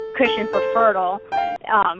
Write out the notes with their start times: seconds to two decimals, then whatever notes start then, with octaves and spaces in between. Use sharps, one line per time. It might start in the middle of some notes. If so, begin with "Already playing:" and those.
Already playing: A4
0.25 A4
0.53 C5
1.32 G5
1.37 F5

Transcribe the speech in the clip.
cushion for fertile um,